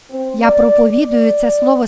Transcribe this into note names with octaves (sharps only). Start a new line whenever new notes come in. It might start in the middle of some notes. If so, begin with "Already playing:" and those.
C4
D5
D5